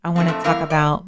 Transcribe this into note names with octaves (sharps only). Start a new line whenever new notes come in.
D#3 A3 C4
F2 A2 A3
E2 G3 E4 A#4 F5
D5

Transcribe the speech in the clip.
I want to talk about